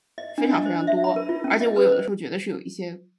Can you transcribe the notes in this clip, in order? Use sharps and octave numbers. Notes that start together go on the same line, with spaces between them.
D#5
D4
D#5
C5
E5
B5
A#4
F4
C#4
D#5
B4
C5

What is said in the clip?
非常非常多，而且我有的时候觉得是有一些